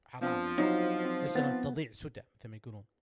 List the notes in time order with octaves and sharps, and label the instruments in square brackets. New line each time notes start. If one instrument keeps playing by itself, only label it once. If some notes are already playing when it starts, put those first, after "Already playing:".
[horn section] F3 [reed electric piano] B3 C4 D4
[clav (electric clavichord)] F#3 C5 C#5 [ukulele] D#4
[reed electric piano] C4
[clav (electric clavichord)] B3 [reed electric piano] C4 A6